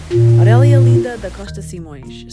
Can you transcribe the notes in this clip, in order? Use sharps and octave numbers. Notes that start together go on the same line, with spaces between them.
A#2